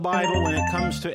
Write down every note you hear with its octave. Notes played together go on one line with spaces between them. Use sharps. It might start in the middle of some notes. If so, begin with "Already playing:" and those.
G3 A5
A#5
F2 A#5
A5
F2 A5
A5
D2 F5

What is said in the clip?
Bible when it comes to